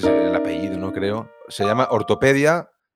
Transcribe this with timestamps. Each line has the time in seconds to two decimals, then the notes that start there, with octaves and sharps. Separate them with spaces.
0.03 C#4 D#4 A#4 D5 E5
1.61 F5 D6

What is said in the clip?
es el apellido, no creo. Se llama Ortopedia